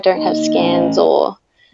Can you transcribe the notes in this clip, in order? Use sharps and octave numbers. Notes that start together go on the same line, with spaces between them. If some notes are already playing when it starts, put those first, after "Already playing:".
D#2 D#5
A1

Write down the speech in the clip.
don't have scans or